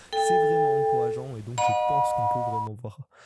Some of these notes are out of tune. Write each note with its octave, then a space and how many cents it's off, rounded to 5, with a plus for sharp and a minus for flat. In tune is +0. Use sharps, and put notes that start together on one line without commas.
A4 -5 G5 +25
D#5 -25 F#5 -35 B5 -35